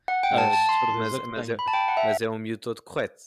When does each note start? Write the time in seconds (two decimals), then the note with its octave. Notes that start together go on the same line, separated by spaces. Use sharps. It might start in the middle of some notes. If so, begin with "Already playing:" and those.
0.08 F#5
0.23 G5
0.38 A5
0.53 A5
0.69 C6
1.59 B5
1.68 A5
1.73 G5
1.88 F#5
1.97 E5